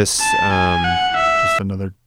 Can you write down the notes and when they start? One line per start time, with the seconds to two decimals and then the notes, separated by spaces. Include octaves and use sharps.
0.21 A5
0.53 G#5
0.84 F#5
1.16 E5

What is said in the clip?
just um, just another.